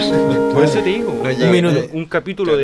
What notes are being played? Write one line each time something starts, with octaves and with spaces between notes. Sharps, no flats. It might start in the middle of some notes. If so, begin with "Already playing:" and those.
Already playing: G#3 C#4
A#4
A#4
A#4
G#4
A#3
G#4